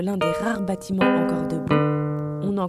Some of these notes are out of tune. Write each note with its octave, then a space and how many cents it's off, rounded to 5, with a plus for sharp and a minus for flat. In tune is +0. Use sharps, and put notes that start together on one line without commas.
A#4 -5 D#5 -25
G#3 -45 C4 -30 B4 +25
D3 +25 B4 +0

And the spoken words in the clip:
l'un des rares bâtiments encore debout, on en